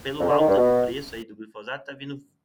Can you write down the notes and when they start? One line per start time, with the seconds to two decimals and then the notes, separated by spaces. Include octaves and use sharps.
0.20 F2
0.29 D3
0.39 D#3
0.48 G2
0.57 B2